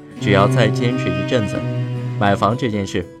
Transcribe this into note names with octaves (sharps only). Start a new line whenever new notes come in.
C3
D#4
B2